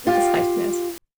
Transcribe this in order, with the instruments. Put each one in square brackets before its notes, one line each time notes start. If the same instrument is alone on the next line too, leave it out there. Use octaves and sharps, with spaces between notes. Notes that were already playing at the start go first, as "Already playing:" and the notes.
[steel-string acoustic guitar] F4 G4